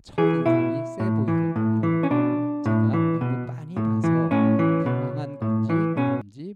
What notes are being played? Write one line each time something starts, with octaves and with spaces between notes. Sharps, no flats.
E3 G#4
B2 E4
A2
E3
A2
E3
C#4
B2 D4
A2
E3
B2
A2
E3
A2 C#4
E3
B2
A2
E3
B2 C#4